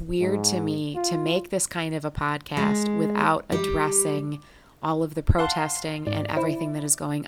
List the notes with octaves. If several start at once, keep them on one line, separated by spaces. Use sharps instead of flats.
G#2
F4
G#3
G3
F5 F#5 A5 C6
G#2 D5
E4 C5